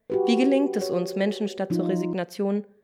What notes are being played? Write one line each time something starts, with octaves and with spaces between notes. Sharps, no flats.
F#4 G4 B4
C#5
F3 D#4 F4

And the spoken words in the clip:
wie gelingt es uns, Menschen statt zur Resignation